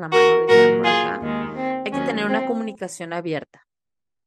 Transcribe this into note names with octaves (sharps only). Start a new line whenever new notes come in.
F#4 A#4
A#2 F#3 F#4 A#4
F4 G#4
D#2 D#3 G#3
C4
D#2 D#3 F#3 C#4
C4